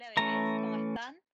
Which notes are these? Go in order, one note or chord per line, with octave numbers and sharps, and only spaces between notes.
E3 A3 C#4 A#5